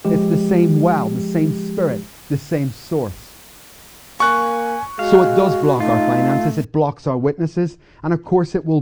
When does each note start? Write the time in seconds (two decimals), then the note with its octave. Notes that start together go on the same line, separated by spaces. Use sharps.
0.05 F3 G#3 G4
4.20 A#3 G#5 C#6 F#6
4.99 G#3 F#4 F5
5.80 A3 D#4 F4